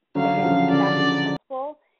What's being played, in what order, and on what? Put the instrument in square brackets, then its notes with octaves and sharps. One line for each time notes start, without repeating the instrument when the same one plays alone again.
[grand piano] D3 F#3 [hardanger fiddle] F5
[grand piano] F#3
C#3 F3
[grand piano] D3 [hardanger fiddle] D5
[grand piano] C#3